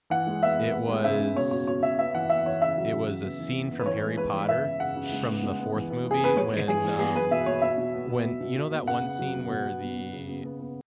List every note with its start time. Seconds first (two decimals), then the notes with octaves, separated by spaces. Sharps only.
0.10 E3 F#5
0.27 G#3
0.43 B3 E5
0.58 B3
0.73 B3
0.88 G#3
1.04 C#3 E5
1.20 C#3
1.36 B2 C#5
1.51 B2 C#5
1.67 B2 C#5
1.83 B2 E5
1.99 B3 E5
2.15 E3 F#5
2.30 B3 E5
2.45 E3 C#5
2.62 C#3 E5
2.77 F#3
2.93 C#3
3.08 C#3
3.24 B3
3.39 E3
3.56 B3
3.71 B3
3.79 B4
3.86 E3 C#5
4.02 G#3
4.17 G#3 B4
4.33 E3
4.48 B3 E5
4.65 C#3
4.80 C#3 F#5
4.96 C#3
5.12 G#3
5.27 B3
5.43 G#3
5.59 B3
5.74 E3
5.90 B3
6.05 B3
6.11 G#4
6.21 B3 B4
6.37 B3 C#5
6.53 G#3
6.68 E3 G#4
6.84 E3
6.99 B3 G#4
7.16 B3 B4
7.31 B2 E5
7.46 B2 C#5
7.62 B2 E5
7.78 B2
7.94 B3
8.09 B3
8.25 B2
8.40 B2
8.56 B2
8.71 B3
8.87 C#3 F#5
9.02 B3
9.18 F#3
9.35 B3
9.50 B2
9.65 B3
9.81 B3
9.97 B3
10.13 C#3
10.28 B3
10.44 B3
10.60 B3